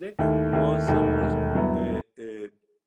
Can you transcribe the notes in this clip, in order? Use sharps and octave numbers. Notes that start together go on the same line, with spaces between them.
D#2 D#3 A3 E4
D#2 D#3 A3 E4
E1 D#2 D#3 A3
E1 D#2 D#3 A3
G2 F#3 B3 E4